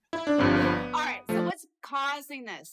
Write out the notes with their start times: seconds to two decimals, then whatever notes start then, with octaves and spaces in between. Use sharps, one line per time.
0.13 E4
0.27 D4
0.38 G1 G2 F3 C4
0.62 B3
1.29 F3 A3